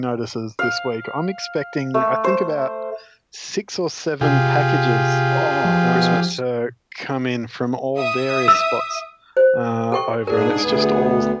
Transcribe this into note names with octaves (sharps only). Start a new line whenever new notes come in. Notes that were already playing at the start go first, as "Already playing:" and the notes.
F5
A3
C5
C3 F4 G4 G#4
F3
E5 D#6
E6
C5
A4 G5 C#6
G#2 D4 G#4 A#4
D2 B3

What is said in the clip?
notices this week. I'm expecting, I think, about six or seven packages Oh, uh, Christmas. to come in from all various spots uh, over, and it's just all